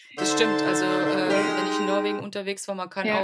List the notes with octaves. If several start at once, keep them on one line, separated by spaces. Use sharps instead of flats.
D3 D#4 C5 E5 A5
G#3 G4 F6 A#6